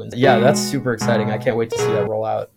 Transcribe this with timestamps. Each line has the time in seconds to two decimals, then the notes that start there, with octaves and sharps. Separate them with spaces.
0.23 B2 G#3 F#4
1.01 B2 G#3
1.72 A#4
1.79 B2 F#3 G#4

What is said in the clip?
And yeah, that's super exciting. I can't wait to see that roll out.